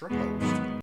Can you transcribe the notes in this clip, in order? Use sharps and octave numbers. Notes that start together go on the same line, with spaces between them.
E2 B2 G#3 B3
G#2 D#3 F#3 B3